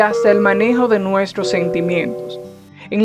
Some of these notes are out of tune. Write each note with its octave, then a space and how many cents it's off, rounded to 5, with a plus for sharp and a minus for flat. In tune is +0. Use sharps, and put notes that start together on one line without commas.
A#4 +0 D6 -30
F#4 +0 B4 +0 D5 +0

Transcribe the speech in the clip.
hasta el manejo de nuestros sentimientos. En